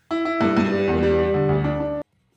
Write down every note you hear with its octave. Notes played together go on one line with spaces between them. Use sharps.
E4
E4
G2
G2
G3
E2
G3
G3
D3
D2
D4
D4